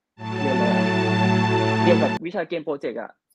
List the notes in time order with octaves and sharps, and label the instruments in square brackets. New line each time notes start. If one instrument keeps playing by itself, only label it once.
[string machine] A2 F#3 A5